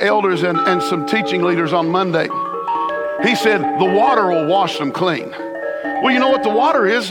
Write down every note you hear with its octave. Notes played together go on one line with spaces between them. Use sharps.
C#4
F4 A4
D4 E6
A4 C#5
D4
A4 C#5
E4 D6
G4 C#5
E4
G4 C#5
E4 C#6
D6
G4 A#4
A#5
E4 C#6
D5
G4 A#4
D5
D4 E5
A4 C#5
D4 G5
A4 C#5 E5
E4 D5
G4 A#4 C#5
E4
G4 A#4 C#5
E4
A#4 C#5
E4 C#5
E5
A#4 C#5 D5
D4 E5
G5
G4 C#5 E5
D5
D4 C#5
G4 C#5
F4 C#5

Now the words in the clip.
elders and, and some teaching leaders on Monday. He said, The water will wash them clean. Well, you know what the water is?